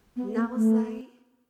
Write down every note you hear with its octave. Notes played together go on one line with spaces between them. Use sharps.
B3
A#3
A3